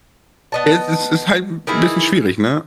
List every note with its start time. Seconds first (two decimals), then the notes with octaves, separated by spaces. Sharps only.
0.52 B3 D#5 A5
1.67 D#3 E3 E4 G#4